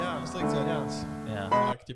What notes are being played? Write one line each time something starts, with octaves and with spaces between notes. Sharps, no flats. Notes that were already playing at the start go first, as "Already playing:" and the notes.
Already playing: F#1 E2 B2 C#6
D2 D3 A3
B2 G#3 B5